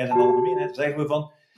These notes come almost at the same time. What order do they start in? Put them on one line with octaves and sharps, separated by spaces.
A5 F#4 G4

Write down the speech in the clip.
in zijn algemeenheid, zeggen we van,